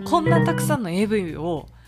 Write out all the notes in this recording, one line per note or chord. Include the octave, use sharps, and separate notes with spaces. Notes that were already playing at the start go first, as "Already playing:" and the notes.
Already playing: G3
C3 D#3 G3 B4
A#4
B4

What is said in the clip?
こんなたくさんの AV を